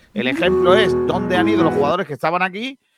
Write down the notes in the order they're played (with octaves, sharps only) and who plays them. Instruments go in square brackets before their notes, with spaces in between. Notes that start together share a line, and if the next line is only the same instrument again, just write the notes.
[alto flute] G#3
B3
C#4
E4
[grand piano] E2 [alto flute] F#4
[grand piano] B2 G#3
E2
B2 G#3
[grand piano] G#2 [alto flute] E4
[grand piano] E3 B3 F#4
[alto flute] G#4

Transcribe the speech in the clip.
El ejemplo es dónde han ido los jugadores que estaban aquí